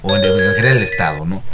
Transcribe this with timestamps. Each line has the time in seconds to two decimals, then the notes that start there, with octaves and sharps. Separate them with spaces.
0.09 C#5
0.24 A#4
0.39 G#6
0.62 A6
0.78 D#7
0.92 B6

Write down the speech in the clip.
o en, general el Estado, ¿no?